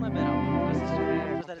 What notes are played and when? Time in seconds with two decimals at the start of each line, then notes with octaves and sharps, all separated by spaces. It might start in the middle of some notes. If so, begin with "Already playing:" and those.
Already playing: E2 C3 G3
0.12 D4 F4
0.79 E4 G4